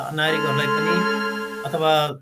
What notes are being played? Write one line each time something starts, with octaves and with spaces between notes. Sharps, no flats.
G#3 C#4 A4 C6 F6 G#6